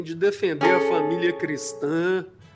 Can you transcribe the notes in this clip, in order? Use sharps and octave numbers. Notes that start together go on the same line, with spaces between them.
C#4 G#4 A4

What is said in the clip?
de defender a família cristã,